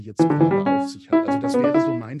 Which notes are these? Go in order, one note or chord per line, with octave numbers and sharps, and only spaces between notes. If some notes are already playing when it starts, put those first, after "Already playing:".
E3
D3
E3
G3
C#4
E4
C#4
C#4
B3
D4
E4